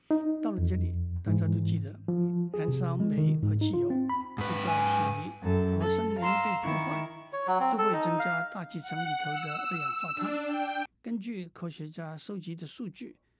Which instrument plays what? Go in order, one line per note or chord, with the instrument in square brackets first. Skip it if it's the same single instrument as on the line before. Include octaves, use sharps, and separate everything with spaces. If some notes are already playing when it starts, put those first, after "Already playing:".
[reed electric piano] D#4
F2
G#2 E3
F3
[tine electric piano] G#4
C3
G#3
D#3
G#2
D#4
F4
C4
B5
[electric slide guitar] G#2 B4
[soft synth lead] G#5
[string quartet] F#2 A4
A4
F5 A#5 C6 E6
D#3 E4 C#6
[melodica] C#5
F#3
C4
A4
D#4
F5
[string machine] F#5
E6
D4
G5